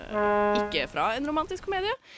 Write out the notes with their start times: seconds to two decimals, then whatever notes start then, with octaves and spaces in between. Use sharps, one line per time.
0.12 G#3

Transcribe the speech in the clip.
ikke fra en romantisk komedie